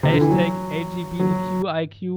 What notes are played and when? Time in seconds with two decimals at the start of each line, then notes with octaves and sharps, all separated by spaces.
0.03 C3
0.12 D3
0.21 E3
0.30 F#3
1.19 F#3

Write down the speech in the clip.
äh, Hashtag LGBTQ, IQ.